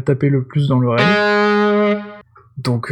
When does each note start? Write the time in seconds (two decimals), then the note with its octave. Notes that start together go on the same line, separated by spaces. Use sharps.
0.99 G#3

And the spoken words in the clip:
tapé le plus dans l'oreille. Donc,